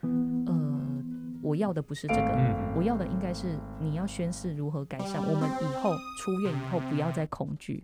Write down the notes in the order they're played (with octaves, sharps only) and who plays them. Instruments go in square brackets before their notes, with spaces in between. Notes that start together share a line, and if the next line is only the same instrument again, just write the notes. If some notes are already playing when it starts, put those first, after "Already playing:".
[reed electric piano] E3 B3
[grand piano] G#1 A3 F5 D7
[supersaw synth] G3
C4
D#6
C3